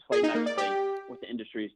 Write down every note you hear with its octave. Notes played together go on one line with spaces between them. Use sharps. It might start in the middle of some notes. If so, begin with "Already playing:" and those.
G#4
D#4
A#3
D5
G4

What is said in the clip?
play nicely with the industries